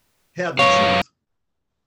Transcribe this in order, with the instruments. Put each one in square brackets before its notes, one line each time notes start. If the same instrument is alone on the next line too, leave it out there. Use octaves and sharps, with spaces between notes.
[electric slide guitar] F#2 B4 F5 [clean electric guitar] C#5